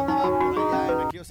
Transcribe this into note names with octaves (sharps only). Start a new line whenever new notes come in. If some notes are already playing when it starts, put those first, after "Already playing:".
Already playing: C#4
D#4
F#4
F#4
D#4 G#4
C#4
B4